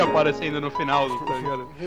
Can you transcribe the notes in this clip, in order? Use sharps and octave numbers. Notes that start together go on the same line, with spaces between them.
A#2 G#3 C#4 A#5
B5
A#5
B5
A#5
B5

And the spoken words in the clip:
aparecendo no final, tá ligado?